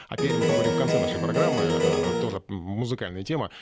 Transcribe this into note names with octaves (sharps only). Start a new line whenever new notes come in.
E2 G#4
A#4
D#3 G#3 B3 B4
C#5
B4
E2 A#4
D#3 G#3 B3
E2
D#3 G#3 B3
F#4
E2 G#4
A#4
D#3 G#3 B3 B4
G#4
A#1 A#4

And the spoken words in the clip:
О пиаре мы поговорим в конце нашей программы, э, тоже музыкальная тема.